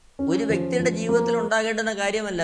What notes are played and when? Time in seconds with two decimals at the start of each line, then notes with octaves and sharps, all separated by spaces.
0.19 C#4
0.49 F3
0.79 F3
1.09 A#3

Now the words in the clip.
ഒരു വ്യക്തിയുടെ ജീവിതത്തിൽ ഉണ്ടാകേണ്ടുന്ന കാര്യമല്ല.